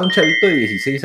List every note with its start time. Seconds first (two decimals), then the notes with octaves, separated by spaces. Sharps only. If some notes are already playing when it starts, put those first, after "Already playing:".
0.03 G7
0.10 A#6
0.16 G7
0.23 C7
0.29 B6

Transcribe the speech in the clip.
un chavito de 16